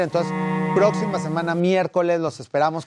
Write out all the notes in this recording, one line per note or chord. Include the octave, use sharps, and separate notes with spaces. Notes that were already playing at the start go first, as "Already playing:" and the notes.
D#3 F#3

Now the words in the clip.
Entonces, próxima semana, miércoles, los esperamos.